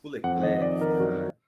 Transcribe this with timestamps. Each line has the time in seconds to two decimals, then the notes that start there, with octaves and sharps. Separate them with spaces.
0.24 F2 F#5
0.43 D#3 D#5
0.62 F2 D5
0.81 D#3 A#4
1.00 F#2 F#4